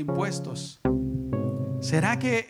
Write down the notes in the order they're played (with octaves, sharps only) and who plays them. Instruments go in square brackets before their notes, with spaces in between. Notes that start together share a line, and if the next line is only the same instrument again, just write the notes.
[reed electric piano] C#3 F3 C#4
[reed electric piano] C#2 [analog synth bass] C3
[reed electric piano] G#2 B2 C#5